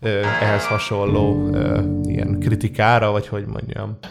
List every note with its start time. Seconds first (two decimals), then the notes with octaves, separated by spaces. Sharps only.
0.23 A#1 A#4 G#5 F6
0.63 D6
1.07 F#1 D3